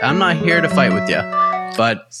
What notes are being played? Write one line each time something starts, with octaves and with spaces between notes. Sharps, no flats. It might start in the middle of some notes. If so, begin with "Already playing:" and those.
Already playing: A4
A3 C#5
A3 C#5
G#3
E5
G3
F#3 E5
E5
E5
D5
F#4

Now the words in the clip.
I'm not here to fight with you. But